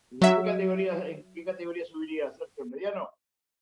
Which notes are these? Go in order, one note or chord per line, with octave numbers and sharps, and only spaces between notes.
F#3 E5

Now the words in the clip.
¿Y en qué categoría, en qué categoría subiría Sergio? ¿Mediano?